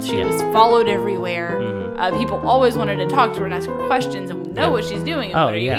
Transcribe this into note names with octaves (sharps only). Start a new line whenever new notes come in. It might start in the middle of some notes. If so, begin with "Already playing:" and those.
Already playing: A2 C4
A#4
E3 A4
G#4
G#3 A4
A#4
A#2
A#2
G3 B4
A#3
D#2 C5
D#2
D3 B4
A#4
F#3
A4
E2 G4
G4
B3 C5
C5
B4
C#3
F#3
A#4
E2 B4
E2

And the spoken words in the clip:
She Yeah. was followed everywhere. Uh, people always wanted to talk to her and ask her questions and know Mm-hmm. Yeah. what she's doing and Oh, what are yeah.